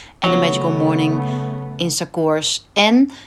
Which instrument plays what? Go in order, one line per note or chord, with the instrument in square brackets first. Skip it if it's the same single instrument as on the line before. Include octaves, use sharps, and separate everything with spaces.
[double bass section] C#3 A3 B3 [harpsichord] F#3